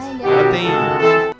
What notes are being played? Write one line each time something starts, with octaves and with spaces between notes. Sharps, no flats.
B2 D#3 F#3 G4
C#2 D#3 G#3 F#4 A4
E3 C4 A4